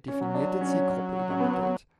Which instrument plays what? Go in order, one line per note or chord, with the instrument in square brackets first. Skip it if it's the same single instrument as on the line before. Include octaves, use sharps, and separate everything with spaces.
[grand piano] C#4
[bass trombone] F#3
[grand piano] D4
C#4
C#4
B3